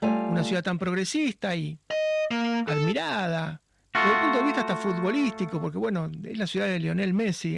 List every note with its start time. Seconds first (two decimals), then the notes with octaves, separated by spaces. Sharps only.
0.02 G3 A3 F4 C#5 G#5
1.91 D#5
2.31 A#3
2.68 A4
3.95 A3 F4 F#4